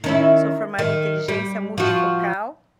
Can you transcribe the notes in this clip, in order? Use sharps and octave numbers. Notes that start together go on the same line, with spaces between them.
D#3 C#4 E4
D#3
G3
F3 F#4